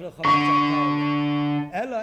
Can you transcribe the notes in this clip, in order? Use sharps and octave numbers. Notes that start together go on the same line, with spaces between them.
D3 C#6